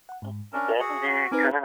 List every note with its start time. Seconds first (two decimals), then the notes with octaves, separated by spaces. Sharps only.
0.09 F#5
0.22 G#2
0.53 C#4 D4 A#4 E6
0.80 F#4 G#4 F#5
1.07 F#4
1.32 C4 D#4 A#4 B4 G#5 D6